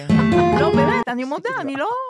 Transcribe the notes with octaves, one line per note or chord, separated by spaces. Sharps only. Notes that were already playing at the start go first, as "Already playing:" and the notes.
A3
F4
G#4
A#3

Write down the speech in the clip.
לא, באמת, אני מודה, אני לא,